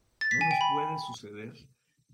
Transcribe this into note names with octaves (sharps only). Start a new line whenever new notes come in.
A6
B6
G#5
G5
B5